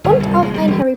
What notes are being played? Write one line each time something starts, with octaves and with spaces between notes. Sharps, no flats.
G1
C2
G#3
G3
E1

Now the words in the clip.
und auch ein Harry